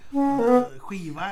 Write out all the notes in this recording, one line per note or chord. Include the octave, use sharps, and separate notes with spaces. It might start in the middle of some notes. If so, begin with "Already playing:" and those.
C#4
A#3
B3